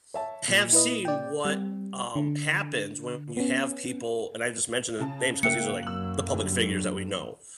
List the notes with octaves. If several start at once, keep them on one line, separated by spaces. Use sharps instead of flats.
C#5 E5 A5
A#2 E7
E4 B4 D#5
D5 G5
G3 C4
D3
B3 C#4
C#3 A5
C#3 A#3 E5 G5 F#6 C#7
F#2 F#3 E6 F#7
G2 D3